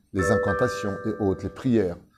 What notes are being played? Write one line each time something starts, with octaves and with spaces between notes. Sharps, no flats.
G4 B4 D5 E6 A6
D6 G6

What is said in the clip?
Les incantations et autres, les prières